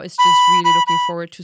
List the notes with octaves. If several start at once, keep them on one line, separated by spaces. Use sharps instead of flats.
B5
B5
B5